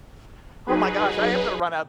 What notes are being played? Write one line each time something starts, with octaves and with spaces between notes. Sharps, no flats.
F#3 D#4 G#4 B4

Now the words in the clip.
oh my gosh, I am going to run out.